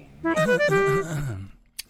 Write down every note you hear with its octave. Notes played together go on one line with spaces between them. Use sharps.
E4
D#5
B4
D5
G4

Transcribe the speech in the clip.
，no